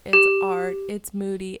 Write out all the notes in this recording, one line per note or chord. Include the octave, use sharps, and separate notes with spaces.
G4